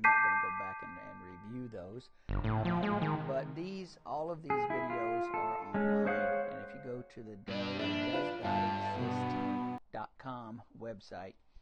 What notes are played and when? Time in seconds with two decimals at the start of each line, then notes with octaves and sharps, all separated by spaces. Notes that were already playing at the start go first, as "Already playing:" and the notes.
0.04 A5 D6 G6 B6 C7 D#7
2.29 G1
2.44 A2
2.65 F3
2.83 G#3
3.02 D#3
4.50 G#4
4.70 E4
4.90 F4
5.34 A4
5.74 G#3 C#4
6.06 C5 C#5 F5 F#5 D#6
7.48 G2 D4
7.79 A#1 G2 D4
8.13 F4 B4
8.44 G1 G2 F4 A5
8.98 B2 B3